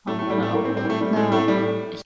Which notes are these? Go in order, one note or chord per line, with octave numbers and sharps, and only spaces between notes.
A2 A3
A2 A3
G3
A2 A3
A2 A#3
C4
A2
C4
A2 A3
A2 G3
A2 A3
A2 A3
A2 G3